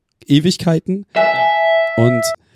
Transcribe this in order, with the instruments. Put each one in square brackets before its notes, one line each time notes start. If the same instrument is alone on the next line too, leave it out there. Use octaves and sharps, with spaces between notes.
[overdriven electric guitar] E5 [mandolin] G#5 A5 F#6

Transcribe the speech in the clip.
Ewigkeiten. Ja. Und